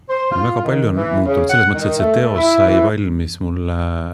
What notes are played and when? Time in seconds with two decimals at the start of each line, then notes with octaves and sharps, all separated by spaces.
0.09 C5
0.31 F4
0.63 D#3
0.96 E3
1.25 C#3
1.50 F#5
1.74 D#3
1.99 A3
2.20 A3
2.35 E4
2.66 E3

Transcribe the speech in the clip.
no väga palju on muutunud, selles mõttes, et see teos sai valmis mulle